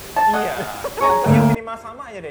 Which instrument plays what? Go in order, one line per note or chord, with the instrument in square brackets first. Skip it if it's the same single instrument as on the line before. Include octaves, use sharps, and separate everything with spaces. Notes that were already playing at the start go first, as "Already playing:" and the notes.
[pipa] A5
G#4 D#5 F#5
[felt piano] G#4 [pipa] C#5 G#5 A#5
[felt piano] D2 A#3